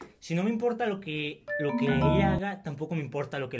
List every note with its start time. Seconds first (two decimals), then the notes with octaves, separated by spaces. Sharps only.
1.48 D5 A6
1.69 A#3 B3
1.87 D#2 D3 F3
2.01 E4 D#5 A5 B5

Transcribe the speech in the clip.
si no me importa lo que, lo que ella haga, tampoco me importa lo que